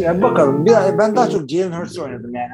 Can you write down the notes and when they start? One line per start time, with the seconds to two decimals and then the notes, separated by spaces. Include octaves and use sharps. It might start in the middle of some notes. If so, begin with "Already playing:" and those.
0.21 C3 F3 A3 A#4
0.44 A4
0.68 G#4
1.14 D#3 F#3 A#3